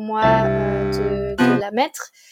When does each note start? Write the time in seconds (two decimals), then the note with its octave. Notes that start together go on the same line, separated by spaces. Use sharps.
0.22 C2 F2 E5 A6
0.42 G2
1.39 C3 F3 B3 F#6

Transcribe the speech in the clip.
moi de, de la mettre.